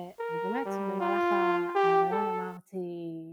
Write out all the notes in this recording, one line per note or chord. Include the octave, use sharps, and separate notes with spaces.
A#4
G3
F4
G4
A4